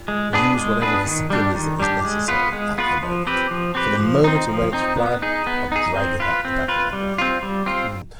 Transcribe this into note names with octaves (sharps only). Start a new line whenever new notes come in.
G#3
B3 D4 G#4 B4
G#3
B3 D4 G#4 B4
D#3
G3 D4 G4
D#3
G3 D4 G4
G#3
B3 F4 B4
G#3
B3 F4 B4
F3
C4 G4 B4
F3
C4 G4 B4
F3
C4 D#4
F3
C4 D#4
B3
D#4 G#4
B3
D#4 G#4
C4
F4 B4
C4
F4 B4
G3
C4 F4
G3
C4 F4